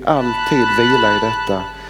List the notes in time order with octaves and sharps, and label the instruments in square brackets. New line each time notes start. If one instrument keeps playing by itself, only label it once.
[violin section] A5 B5 F#6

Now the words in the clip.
alltid vila i detta